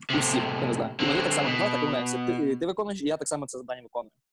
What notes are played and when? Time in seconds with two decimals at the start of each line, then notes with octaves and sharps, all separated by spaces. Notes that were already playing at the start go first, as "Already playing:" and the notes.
0.10 A2 C3
1.00 D3 C4
1.46 B2